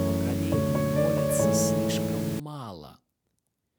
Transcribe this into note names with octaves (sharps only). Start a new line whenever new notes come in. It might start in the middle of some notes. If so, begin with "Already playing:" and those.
Already playing: F#2 E3 A3 C#5
D2 D3 F#3 A3 C#5
C#5
D5
C#5
D5
G#2 E3 A3 C#5